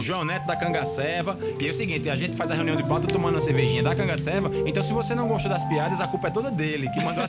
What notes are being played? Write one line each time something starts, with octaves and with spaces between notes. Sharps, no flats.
D3 C6
F2 G5
G3 F5
C4 A4
E3
G2
A#3
G2
A4
C3 G4
F2
E3
A#3
F3
A#2 E4
C4 E4
A#2 D4
D3 E4
D2 F4
F3 G4
D2
C3 A#4
F2 A4
F3
C4
D3
D2
G3 G4
D2
A#4
D3 C5
D2 G5
G3
C4
E5
D3 F5
D2 G5
A3 A5
A#5
C4
A5
C3 G5
D2
F3
A3
D3
E2
G3 F5
A#3